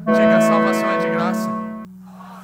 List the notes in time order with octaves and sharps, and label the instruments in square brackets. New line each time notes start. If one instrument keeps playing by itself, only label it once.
[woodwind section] B2 E3 F#3 A3